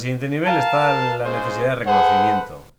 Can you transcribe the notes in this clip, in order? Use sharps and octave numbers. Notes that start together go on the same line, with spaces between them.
A#4 F5 A5
C#3 G#3 G#4 C5
G#4 A4 B4 C5 F#5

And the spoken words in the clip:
siguiente nivel está la necesidad de reconocimiento.